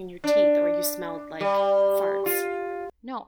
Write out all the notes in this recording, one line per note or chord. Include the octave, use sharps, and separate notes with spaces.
D4
G3
F4